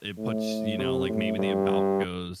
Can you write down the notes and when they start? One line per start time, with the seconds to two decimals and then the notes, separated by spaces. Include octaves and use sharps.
0.18 A2
0.79 C3
1.09 A2
1.38 G2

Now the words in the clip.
it puts, you know, like maybe the about goes